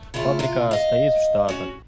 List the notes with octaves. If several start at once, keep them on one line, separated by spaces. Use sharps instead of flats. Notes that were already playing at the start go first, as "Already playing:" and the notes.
C#3 A3 E4 F4
C3 F4 F5
D#5 F5
C#4 F#4